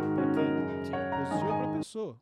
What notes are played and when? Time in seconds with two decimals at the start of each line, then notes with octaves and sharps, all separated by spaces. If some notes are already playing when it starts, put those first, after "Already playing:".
Already playing: G#2 D#3 F#4 A#4
0.18 C#4 F#4
0.37 A#4 D#5
0.56 F#2 C#3
0.93 C#5 F#5
1.12 F#5 A#5
1.31 G#2 D#3 D#5 G#5
1.42 A#5
1.50 D#5 G#5